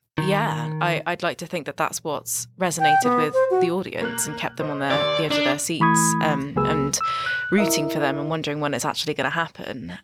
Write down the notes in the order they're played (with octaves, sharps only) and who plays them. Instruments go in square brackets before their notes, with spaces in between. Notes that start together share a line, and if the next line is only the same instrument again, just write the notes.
[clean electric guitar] D#3
[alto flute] G5
B3
C5
F#4
[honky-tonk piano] A#3 F6 F#6
C5 D#5
[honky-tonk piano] D#2 C6 E6 [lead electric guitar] D5
[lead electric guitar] D4 [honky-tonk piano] D#4 D5
[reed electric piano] E3 A3 B5 C#6 D#6 G#6
C#2 F#3 A#3 G#4 B4 E6
E6
F#6
E4 A#4 D#5 E5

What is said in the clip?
yeah, I, would like to think that that's what's resonated with the audience and kept them on their, the edge of their seats um, and rooting for them and wondering when it's actually going to happen.